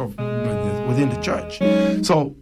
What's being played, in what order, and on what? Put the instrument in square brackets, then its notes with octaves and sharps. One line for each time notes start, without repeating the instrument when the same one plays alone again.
[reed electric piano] B2 [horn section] G#3
[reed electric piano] E2
[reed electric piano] F#3 G#3 D#4 [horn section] C#4